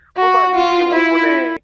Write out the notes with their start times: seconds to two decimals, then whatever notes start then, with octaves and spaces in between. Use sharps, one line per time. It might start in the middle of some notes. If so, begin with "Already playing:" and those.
0.18 F#4
0.55 F4
0.93 E4